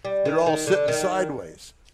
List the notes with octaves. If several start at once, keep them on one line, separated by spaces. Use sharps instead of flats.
G3
D#3
D#3
D3
D#3